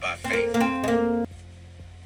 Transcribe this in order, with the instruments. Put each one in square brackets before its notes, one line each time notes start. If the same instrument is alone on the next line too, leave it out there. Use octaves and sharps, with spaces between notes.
[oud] C4
A#3
A#3
C4
G#3
A#3